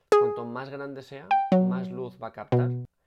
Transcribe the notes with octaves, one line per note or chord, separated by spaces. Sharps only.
G#4
G5
F#3
B2